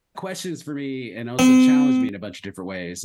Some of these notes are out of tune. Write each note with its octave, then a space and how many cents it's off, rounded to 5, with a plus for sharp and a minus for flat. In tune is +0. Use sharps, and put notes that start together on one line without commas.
C4 -35